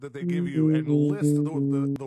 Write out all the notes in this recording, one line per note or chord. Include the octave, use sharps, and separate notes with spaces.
F3
D#3
D3
D3
C#3